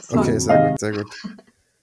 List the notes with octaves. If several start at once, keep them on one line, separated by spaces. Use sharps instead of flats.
F2 D3 F#3
C3 D#3 G#3 D#5 F5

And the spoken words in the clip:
Toll. Okay, sehr gut, sehr gut.